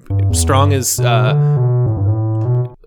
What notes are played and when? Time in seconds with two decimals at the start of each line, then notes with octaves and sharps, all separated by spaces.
0.10 G2
0.30 E2
0.49 G2
0.98 B2
1.28 D3
1.57 B2
1.86 A2
1.97 G2
2.08 A2
2.45 B2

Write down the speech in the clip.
Strong is. Uh,